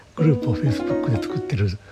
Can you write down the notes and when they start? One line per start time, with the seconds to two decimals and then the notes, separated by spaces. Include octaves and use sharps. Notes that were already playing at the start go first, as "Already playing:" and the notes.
0.18 A#3 B3
0.42 D#4
0.66 C#4 D#4
0.80 F4
0.90 D#4 C#5
1.13 D#4 F4
1.30 F#4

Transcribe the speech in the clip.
グループをフェイスブックで作ってる